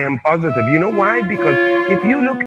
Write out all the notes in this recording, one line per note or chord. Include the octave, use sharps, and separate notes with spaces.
E5
F4
F4 C#5
B3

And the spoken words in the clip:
am positive. You know why? Because if you look